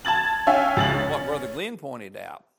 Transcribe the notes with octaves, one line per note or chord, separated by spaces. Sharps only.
A5 G#6 A6 F#7
C#4 E5 F5 G5 G#5
C#2 A6 F#7
C#4